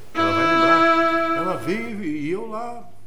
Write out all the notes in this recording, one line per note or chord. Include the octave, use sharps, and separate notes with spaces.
E4